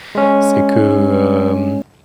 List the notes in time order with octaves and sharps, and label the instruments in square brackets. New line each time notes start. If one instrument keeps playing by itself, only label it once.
[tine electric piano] G#3 C#4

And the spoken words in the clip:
C'est que euh,